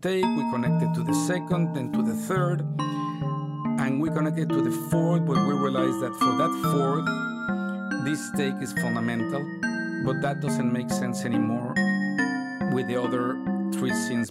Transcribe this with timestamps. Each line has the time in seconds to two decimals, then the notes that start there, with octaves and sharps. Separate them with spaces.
0.23 A#3 A#5
0.66 E3
1.09 D4
1.51 E3
1.93 A3
2.36 D3
2.79 D4 C6
3.21 D3
3.65 A#3
4.07 E3
4.50 E4
4.92 E3
5.35 G3 D6
5.78 E4
6.21 C4 D6
6.64 E3 E6
7.07 A#3 F6
7.49 G3
7.91 D4 G6
8.34 G3
8.77 F3 A#6
9.20 E4
9.63 A#3 G6
10.05 D3
10.47 A#3
10.91 G3
11.33 D4
11.76 G3 A#6
12.18 C4 A6
12.61 G3
13.04 E4
13.47 G3
13.89 A#3 A6